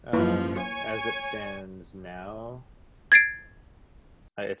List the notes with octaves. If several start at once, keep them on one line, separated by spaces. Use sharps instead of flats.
F#2 F3 A#3 E4 B4
C#5 G#5
G#6 A6 C7 D7